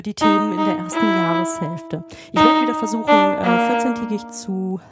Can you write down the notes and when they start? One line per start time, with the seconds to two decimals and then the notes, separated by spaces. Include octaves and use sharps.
0.21 D#4
0.58 D#4
0.93 E4
2.36 D#4
3.08 D4
3.44 A#3